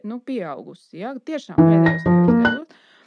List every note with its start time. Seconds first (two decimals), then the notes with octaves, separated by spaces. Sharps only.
1.58 E3
1.86 A#6
2.06 F3
2.28 A#3
2.45 F#6